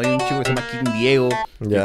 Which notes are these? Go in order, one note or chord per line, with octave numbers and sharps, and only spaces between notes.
D4
F#4
C3
A#3
E4
A3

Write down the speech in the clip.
Hay un chico que se llama King Diego, que Ya.